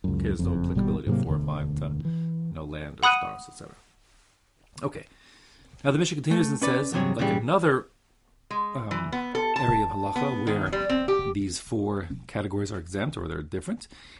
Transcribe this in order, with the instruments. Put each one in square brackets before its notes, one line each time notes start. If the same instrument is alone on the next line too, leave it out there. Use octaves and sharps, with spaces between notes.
[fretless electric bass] C#2 F#2
F#1 F2
G#1 B2 G3 B3
G#2 C3 F#3 A#3
E1 D2 D3
E3
[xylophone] F#5 B5 D#6 F#6 C#7 D#7
[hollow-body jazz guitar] A3
C#4 B4 D5
E2 G2 C3 F#3 G#4 C#5
A#2 C#3 E3 G3
[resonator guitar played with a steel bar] G#3
E3
B3
A4
A5
B3
D#3
G3
C4
G4